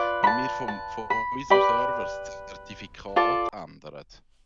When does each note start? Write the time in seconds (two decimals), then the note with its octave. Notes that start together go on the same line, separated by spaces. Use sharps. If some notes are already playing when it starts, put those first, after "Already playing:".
Already playing: F4 B4 D5
0.24 B5
0.27 A5
0.68 A5
1.10 B5
1.50 G4 B4 D5 B5
3.16 F4 A4 D5 A5